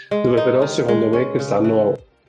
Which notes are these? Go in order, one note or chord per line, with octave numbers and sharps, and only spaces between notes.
G#3
D#4
D#3
G#3
C#4
C#3
E3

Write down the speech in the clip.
dove però secondo me quest'anno